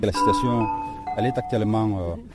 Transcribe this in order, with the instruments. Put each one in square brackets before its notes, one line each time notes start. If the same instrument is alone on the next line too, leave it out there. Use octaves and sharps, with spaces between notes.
[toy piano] D4 B4 B5
A5
F#5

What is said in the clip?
La situation est actuellement euh,